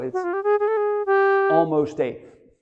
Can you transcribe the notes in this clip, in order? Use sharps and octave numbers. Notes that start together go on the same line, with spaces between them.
F#4
F4
G4
G#4
G#4
A4
G#4
G4